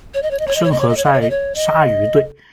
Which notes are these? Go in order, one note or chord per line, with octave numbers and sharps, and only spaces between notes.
C#5
D#5
C#5
D#5
C#5
D#5
C#5
D#5
C#5
D#5
C#5
D#5
C#5
D#5
C#5
D#5